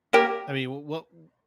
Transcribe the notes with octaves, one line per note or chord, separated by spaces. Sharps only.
A#3 G4 A#4